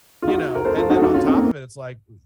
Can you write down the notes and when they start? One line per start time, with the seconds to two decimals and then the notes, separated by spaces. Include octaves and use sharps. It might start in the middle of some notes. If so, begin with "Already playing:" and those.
0.22 F4
0.27 D#4 F#4
0.55 A#4
0.65 A4 C5
0.77 F4 A4
0.90 D#4 F#4
0.96 A4
1.02 D#4 F#4
1.14 C#4 F4
1.27 C4 D#4
1.35 A#3